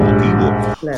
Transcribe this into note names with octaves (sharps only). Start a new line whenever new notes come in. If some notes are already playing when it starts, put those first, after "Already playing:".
Already playing: A#1 G#2 G3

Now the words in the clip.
motivo. Claro.